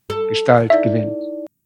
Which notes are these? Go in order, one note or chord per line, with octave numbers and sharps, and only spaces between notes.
A4
D#4 E4 D5 E5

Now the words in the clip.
Gestalt gewinnt.